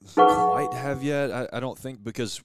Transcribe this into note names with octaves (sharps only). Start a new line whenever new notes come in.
D#4 G#4 B4 F#5 C#6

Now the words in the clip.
quite have yet. I, I don't think because